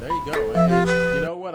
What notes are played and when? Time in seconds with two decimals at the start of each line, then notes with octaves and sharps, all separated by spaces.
0.10 B5
0.36 A4
0.55 F3 E5
0.69 F4 G4
0.86 B4